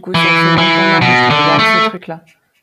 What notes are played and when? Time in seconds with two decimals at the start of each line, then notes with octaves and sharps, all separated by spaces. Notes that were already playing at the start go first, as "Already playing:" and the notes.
0.15 E3
0.58 E3
1.02 B2
1.30 D3
1.59 A3